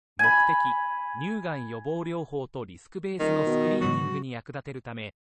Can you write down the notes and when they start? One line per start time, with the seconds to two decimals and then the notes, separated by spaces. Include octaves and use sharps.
0.19 G#5 B5
3.20 D#1 D#3
3.47 B2
3.81 G#2 C#3 F#3 F#4